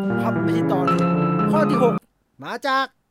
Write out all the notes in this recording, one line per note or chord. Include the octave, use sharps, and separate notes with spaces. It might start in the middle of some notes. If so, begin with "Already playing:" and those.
Already playing: G3 F6
A#2
E3
C#3
F3 E6
D3
G#3 E6
D#6
F3
D6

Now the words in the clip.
ครับไม่ใช่ตอนสิข้อที่ 6 มาจาก